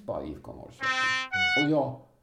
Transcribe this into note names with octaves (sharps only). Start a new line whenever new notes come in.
C4
F#5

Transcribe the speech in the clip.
bara IFK Norrköping. Och jag,